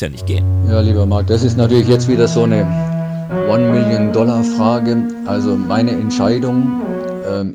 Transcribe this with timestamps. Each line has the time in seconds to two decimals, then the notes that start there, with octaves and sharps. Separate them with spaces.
0.14 F#2
1.33 A#2
1.72 B2
2.11 E3
3.30 F#3
3.69 G#3
4.08 A#3
5.26 B3
5.66 B3
6.05 B3
6.45 B3
6.84 F#3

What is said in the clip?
ja nicht gehen. Ja, lieber Marc, das ist natürlich jetzt wieder so eine One-Million-Dollar-Frage. Also meine Entscheidung ähm,